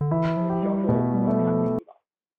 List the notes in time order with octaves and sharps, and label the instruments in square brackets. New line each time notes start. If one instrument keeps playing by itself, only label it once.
[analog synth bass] D3
[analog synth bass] E3 [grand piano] E4
[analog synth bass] F3
[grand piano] G4
[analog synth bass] G3
[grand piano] B2 [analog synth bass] A3
[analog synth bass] G3
[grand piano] A3
[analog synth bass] F3